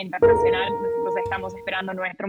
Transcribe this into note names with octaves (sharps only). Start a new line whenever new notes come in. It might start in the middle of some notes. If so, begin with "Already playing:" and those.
A#4